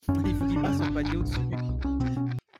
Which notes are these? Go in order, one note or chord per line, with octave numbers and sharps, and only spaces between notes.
F#2 C#4
G#1 D4
G#1 C#4
C#3 D4
F#2 C#4
D4
G#1
G#1
C2
B2
B2
C2
C2 C#4
B2 C4
B2 C#4